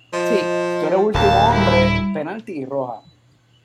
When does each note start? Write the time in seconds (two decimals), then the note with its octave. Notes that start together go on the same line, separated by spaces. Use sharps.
0.13 F3 D#5
1.14 D1 D#2 F5 A5
1.53 G3 E4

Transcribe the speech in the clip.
Sí. Si tú eres último hombre, penalti y roja